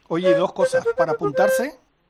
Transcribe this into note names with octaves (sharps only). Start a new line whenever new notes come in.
C#5
C5
C5
A#4
C5
A#4
G#4
C5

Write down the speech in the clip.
Oye, dos cosas. Para apuntarse,